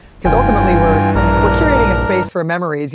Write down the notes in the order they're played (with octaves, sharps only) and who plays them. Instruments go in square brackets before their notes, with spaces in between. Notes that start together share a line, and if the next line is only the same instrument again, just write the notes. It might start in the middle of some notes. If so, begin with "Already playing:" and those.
[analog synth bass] F#1 [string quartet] G2 E3 [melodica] F4 G5 G#5
[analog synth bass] A#1 [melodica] D4 A#4 A#5